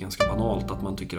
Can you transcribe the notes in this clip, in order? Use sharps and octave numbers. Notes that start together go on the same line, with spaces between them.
A#1 G3 D5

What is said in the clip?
är ganska banalt att man tycker